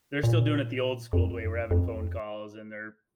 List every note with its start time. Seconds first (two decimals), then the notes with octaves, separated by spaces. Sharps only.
0.23 A#2
1.13 F2
1.42 G2
1.71 F2